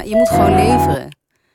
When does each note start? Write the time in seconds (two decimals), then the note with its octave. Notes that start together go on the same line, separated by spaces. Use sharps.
0.12 E5
0.31 F2 D3 F#3 B3 E4 F5
0.49 F#5
0.68 G#5